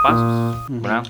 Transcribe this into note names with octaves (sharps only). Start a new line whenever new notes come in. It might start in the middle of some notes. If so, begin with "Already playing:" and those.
Already playing: D#6
A#2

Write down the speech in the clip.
pasos, ¿verdad?